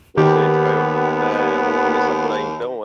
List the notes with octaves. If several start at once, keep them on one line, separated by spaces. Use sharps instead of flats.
D#2 D#3 B3 G4